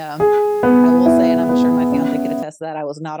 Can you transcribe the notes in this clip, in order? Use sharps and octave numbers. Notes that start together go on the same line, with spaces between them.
G#4
B3
E4
B3
C#4